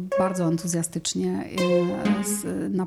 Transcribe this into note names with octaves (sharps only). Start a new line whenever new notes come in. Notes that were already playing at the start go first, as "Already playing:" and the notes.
C#5
C5
G#3